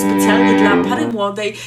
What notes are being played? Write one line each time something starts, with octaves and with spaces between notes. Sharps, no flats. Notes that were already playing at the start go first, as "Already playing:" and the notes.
Already playing: G2
F2
G2
A#2